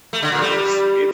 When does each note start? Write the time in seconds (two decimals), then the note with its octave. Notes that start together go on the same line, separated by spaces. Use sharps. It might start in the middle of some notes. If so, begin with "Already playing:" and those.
0.13 A3
0.23 D3
0.32 A#2
0.42 G3